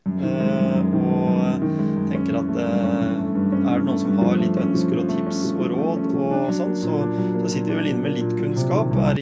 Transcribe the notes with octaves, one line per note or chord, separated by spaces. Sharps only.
F#2
D#3
G#3
F#2
F#2
D#3
G#3
F#2
F#2
D#3
G#3
F#2
C#4
E3
A3
G2
C#4
E3
A3
G2
C#4
E3
A3
G2
F3
A3
C#4
F3
F3
A3
C#4
F3
F3
A3
C#4
F3
D4
F#3
A#3
A#2
D4
F#3
A#3
A#2
D4
F#3
A#3
A#2
F#3
C3
D#3
C2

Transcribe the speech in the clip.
Eh, og tenker at er det noen som har litt ønsker og tips og råd og sånn, så, så sitter vi vel inne med litt kunnskap. Er